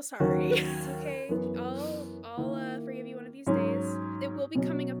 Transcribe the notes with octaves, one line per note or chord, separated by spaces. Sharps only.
D#2 D#3 F#3 C#4 F#4
F#2 E3 B3
D#3 A#3 E4
G#2 F#3 C#4
B2 F#3 C#4 F#4